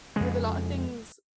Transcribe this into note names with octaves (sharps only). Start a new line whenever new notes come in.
F2 C#3 G#3